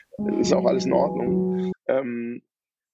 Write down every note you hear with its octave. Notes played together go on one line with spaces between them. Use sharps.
G#3
F#3
E3
E3
F#3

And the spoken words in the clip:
Ist auch alles in Ordnung. Ähm,